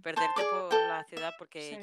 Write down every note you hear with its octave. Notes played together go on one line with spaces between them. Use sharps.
C5 A5
G#4 A#4 D5 D6
A4 G5
E5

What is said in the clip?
perderte por la ciudad porque Sí.